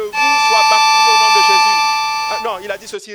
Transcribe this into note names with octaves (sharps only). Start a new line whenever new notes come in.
A5 D6